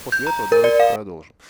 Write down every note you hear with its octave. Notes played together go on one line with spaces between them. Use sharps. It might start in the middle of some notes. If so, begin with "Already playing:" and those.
G6
A#5
A#4
D5
F5